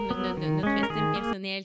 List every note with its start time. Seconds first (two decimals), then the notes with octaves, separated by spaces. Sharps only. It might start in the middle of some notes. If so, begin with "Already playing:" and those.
Already playing: A#4
0.11 F#3 B3
0.37 D#3
0.63 G#3 C#4
0.83 A#4
0.90 D#3 G#4
1.16 A#3